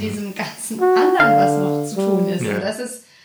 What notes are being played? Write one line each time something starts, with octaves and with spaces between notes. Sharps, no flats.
F#4
D3 F5
G3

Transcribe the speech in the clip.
diesem ganzen anderen, was noch zu tun ist. Ja. Und das ist,